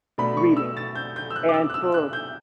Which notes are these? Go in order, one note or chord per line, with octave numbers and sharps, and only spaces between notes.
B2 A3 D4 B5
C#6
E6
A6
G6
G6
E6
F#6
D6
E6
F#6
E6
F#6
G6